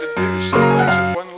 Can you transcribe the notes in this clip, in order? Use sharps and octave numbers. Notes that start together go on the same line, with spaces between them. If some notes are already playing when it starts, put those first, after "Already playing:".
Already playing: A#4
F#2
C#3 F#3 A#3 C6
A#5
G#5
F#5
F#2 F5